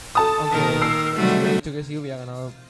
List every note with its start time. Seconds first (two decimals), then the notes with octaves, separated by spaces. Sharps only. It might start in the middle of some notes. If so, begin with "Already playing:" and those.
0.15 A4 A5 D#6
0.49 A#2 D#3 A#4
0.82 E6 C7
1.16 C3 D#3 F#3 G3 A3 F#4